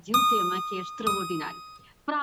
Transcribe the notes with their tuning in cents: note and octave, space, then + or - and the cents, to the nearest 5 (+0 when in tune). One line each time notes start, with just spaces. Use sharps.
D#6 -20
D#6 +10